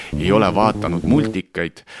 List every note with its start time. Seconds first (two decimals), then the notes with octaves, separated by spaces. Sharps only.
0.13 D2
0.25 C#3
0.47 G#2
0.62 B2
0.75 G#2
0.87 F2
1.04 D#2
1.16 A2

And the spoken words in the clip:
ei ole vaadanud multikaid